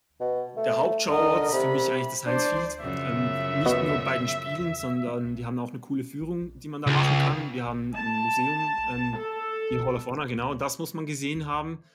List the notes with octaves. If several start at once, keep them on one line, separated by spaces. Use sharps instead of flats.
B2
A3
D3 A#4 D#5
C3 B5
D4 C5 D5
F#2 C#3 F3 E5
B3 F#4 D#5
C#2
A5
A4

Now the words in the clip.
Der Hauptschauort ist für mich eigentlich das Heinz Field. Ähm, nicht nur bei den Spielen, sondern die haben auch eine coole Führung, die man da machen kann. Die haben ein Museum, ähm, die Hall of Honor, genau, das muss man gesehen haben.